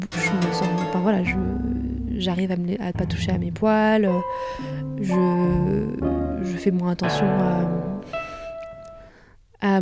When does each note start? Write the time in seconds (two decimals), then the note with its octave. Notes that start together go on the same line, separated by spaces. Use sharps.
0.12 G2 E3 F3 F#4
0.26 E4 F4 D#5 F#5
0.41 E3 F3 A#3 B3 D4
0.62 D#4 A5 C6
0.78 C#5 F5
1.25 C2 G2 B3
2.94 G#1 E2 G2 F3
4.07 C5 B5
4.59 D3 C4
5.09 D5 A5 C6
5.44 C#2 D3
6.01 D#2 C#4 F4 D#5
7.03 B1 D3 A3 G#5
8.13 E5